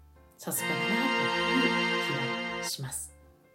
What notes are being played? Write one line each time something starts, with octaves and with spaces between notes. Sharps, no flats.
F3 A#3 C5 A#5 C6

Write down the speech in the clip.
さすがだなという気はします。